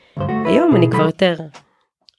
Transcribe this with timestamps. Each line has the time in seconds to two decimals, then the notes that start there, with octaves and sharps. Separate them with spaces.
0.17 D2 G2 C5
0.29 A3 F#4
0.45 E4 B4
0.71 B2 E4 G#4
0.92 C2 F#3 A4 B5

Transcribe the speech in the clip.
היום אני כבר יותר